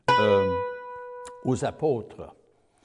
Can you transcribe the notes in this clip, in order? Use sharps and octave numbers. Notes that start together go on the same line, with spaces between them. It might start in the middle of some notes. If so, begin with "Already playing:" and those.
B4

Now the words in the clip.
euh, aux apôtres.